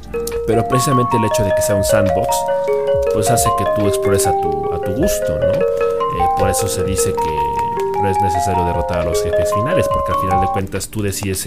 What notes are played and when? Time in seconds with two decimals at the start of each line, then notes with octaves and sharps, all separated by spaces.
0.14 A#4
0.34 A#4
0.53 F5
0.72 C#6
0.92 C#6
1.11 A#5
1.31 D#5
1.50 D#5
1.70 D#5
1.89 C#5
2.10 F5
2.29 A#5
2.48 C#5
2.68 G#4
2.88 C#5
3.07 A#4
3.27 F5
3.46 C6
3.66 D#5
3.85 G4
4.05 G4
4.25 G5
4.44 G#4
4.64 G#4
4.83 C5
5.03 D#5
5.22 C5
5.42 C#5
5.61 A#4
5.81 A#4
6.00 C6
6.20 G5
6.40 C5
6.59 A#4
6.79 A#4
6.98 A#4
7.17 A#5
7.38 A#5
7.57 A#5
7.77 G4
7.95 G#5
8.16 G#5
8.35 F5
8.54 A#5
8.74 C5
8.93 D#5
9.13 G#4
9.33 D#5
9.52 C6
9.72 C#5
9.91 C6
10.11 C#6
10.31 G5